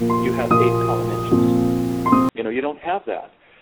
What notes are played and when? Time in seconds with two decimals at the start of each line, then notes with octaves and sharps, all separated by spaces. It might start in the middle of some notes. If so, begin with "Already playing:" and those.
Already playing: A#2 F3 A#3
0.10 C6
0.50 A#2 F3 A#3 D#6
1.31 A#2 F3 C4
2.06 C6
2.12 C4 D#6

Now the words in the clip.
you have eight column inches. You know, you don't have that.